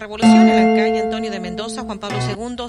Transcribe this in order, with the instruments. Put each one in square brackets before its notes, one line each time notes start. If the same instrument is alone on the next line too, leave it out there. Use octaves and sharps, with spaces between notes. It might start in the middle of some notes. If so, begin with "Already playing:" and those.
[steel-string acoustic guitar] A3 F5
B2